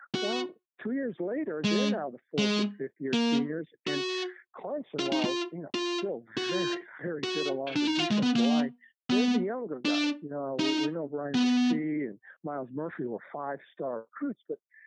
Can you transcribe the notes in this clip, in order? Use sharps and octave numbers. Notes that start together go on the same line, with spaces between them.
F#4
G#3
G#3
A#3
F#4
F4
D#4
F4
F4
F#4
F4
F#4
D4
D#4
F4
G#3
B3
A#3
B3
D4
D#4
B3